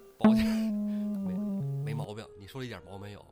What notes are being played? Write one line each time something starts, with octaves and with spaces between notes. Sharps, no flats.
A3
G#3
G3
F#3
G#3
G3
C#3
D3